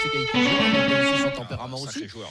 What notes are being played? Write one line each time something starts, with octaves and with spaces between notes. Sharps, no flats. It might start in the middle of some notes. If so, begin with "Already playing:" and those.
Already playing: A4
B3
C#4
A3
C#4
C#4